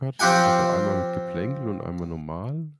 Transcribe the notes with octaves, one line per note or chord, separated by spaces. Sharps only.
F3 C4 F4 G4 F#5 G#5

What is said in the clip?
hat. Also einmal mit Geplänkel und einmal normal